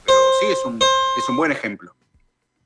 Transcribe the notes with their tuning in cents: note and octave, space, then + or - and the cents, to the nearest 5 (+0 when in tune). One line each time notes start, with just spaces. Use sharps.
C5 +15
C5 +20